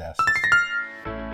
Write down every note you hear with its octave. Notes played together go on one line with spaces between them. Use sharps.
E6
A6
C7
A#6
F6